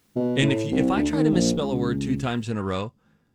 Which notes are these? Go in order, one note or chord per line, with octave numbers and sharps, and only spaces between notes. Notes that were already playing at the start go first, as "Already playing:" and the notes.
B2
A2
C2
D2
D#3
A#1
C#2